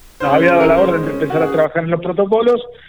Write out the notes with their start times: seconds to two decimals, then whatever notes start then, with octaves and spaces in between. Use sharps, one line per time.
0.20 C5
0.25 C#3 C#5
0.43 C5
0.51 C#3
0.60 A#4
0.77 G#3 C5
1.03 C#4
1.30 C#3 F#4
1.41 G#4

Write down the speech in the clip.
nos había dado la orden de empezar a trabajar en los protocolos